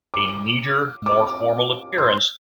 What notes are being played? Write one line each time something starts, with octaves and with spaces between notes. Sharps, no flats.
D6
D6
C6